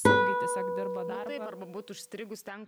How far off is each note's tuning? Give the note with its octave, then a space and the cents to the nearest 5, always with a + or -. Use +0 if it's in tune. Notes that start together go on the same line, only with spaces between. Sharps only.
B4 -15